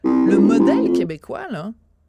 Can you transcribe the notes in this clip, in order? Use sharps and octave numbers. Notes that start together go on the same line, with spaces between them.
C2
C#2
E1
A1
F2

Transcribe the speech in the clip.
Le modèle québécois, là,